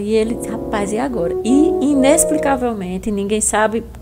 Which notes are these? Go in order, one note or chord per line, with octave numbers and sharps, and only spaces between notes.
C3 D#3 E3 B3 C#4 F4
F#4
G#3 D#4 E4 F#4
F3 A#4 C5 D#5